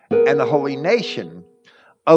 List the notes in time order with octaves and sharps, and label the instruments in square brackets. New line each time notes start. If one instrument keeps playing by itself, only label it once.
[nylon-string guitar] B3 G#4 A#4 B4